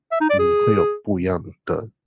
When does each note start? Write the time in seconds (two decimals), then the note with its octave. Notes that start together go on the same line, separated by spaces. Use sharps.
0.12 E5
0.21 D#4
0.30 D5
0.39 G#4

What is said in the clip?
你会有不一样的，